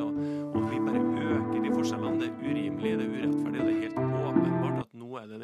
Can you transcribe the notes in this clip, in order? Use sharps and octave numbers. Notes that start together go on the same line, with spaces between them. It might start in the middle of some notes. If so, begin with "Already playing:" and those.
Already playing: D3 D4
D3
A2
B3
A2
B3
E4
D3
A3
D3
E4
C3
F3